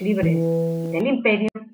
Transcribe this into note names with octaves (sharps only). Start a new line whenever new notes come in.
E3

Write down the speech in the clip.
libres y del imperio,